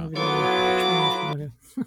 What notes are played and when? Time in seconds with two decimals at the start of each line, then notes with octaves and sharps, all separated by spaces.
0.16 F#3 B3 E4 F4 A4 C#5 D6
0.98 B5